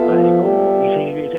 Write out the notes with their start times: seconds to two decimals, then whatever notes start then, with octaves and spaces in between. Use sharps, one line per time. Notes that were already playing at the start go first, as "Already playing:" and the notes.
Already playing: B3 F4 A4 E5
0.09 F3
0.43 G3